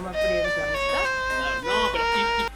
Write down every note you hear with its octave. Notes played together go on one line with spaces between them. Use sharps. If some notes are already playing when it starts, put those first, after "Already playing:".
D#5
D5
C#5
C5
B4
A#4